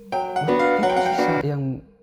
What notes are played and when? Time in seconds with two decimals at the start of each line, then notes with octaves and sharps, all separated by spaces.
0.12 F#3 G5
0.36 F#5
0.48 B3 D4 F#4
0.59 F5
0.83 F#3 F#5
0.90 G5
0.97 F#5
1.06 G5
1.18 B3 D4 F#4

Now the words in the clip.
Lu itu sisa yang